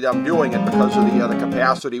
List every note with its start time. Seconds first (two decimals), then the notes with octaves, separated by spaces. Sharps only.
0.12 C3 C4
0.32 F3 A#3
0.52 F3 G3
0.67 A#3
0.72 C3 G#3
0.82 A#3
0.92 C3 G#3
1.02 A#3
1.11 F3 C4
1.31 F3 C#4
1.52 C3 C4